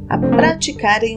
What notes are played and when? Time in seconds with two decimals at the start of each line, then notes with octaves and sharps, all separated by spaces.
0.11 C3 F3 A3 D4
0.22 C4
0.32 A#3